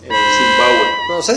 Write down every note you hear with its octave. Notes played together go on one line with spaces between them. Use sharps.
C5 B5